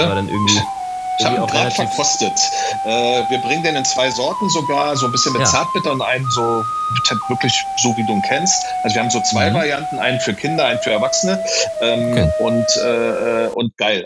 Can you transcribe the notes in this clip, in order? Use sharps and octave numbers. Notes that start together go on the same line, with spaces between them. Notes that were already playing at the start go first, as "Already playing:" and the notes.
Already playing: A5
C6
B5
A5
G5
G5
F#5
G5
A5
C6
B5
B5
D#6
D#6
C6
D#6
E6
D#6
G5
F#5
F#5
E5
F#5
E5
D#5
E5
D#5
E5
D#5
B4
C5
B4
B4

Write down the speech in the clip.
Aber dann irgendwie ich habe ihn gerade verkostet. Äh, wir bringen den in zwei Sorten sogar, so ein bisschen mit ja. Zartbitter und einen so wirklich so wie du ihn kennst. Also wir haben so zwei mhm. Varianten, einen für Kinder, einen für Erwachsene ähm, okay. und äh, und geil.